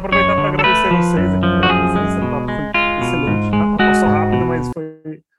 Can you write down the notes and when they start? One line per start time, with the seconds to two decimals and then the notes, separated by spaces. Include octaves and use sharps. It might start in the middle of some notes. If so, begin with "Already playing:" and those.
0.12 F#2 C#5
0.38 D3
0.59 A4
0.64 A3 B4
0.91 F3
1.17 F#2
1.43 F3
1.63 F#4
1.69 F#2 G#4
1.96 G#3
2.22 B2
2.48 G#3
2.74 G#3 F4
3.01 B2
3.27 G#2
3.53 G#3
3.79 G#3 F#4
4.06 G#2
4.33 B2